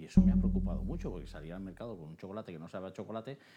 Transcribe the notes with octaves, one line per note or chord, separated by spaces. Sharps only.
E1 F#3 G3